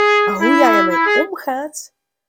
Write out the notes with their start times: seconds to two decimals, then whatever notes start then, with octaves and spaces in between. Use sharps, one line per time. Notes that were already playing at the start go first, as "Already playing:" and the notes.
Already playing: G#4
0.41 E4
0.90 E4
1.06 G#4